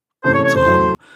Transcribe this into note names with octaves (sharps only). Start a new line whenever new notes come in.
C3 E3 A3 C#4 C5
C#5
C#5
C5
A2 F#3 A3